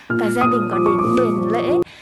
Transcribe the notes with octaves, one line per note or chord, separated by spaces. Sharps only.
A#2 F6
A#2 D#6
F3 D6
C#6
D6
A#2
F3
F3